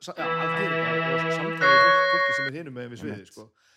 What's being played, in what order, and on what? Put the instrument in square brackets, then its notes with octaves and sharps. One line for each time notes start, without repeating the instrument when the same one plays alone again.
[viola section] E3 E4
[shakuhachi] C#5 [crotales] F#6 A#6 C7